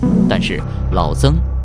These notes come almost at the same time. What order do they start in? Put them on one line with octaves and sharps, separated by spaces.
B3 E3 F#3 A3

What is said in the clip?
但是老曾